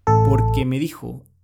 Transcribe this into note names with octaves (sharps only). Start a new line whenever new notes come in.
A1 A4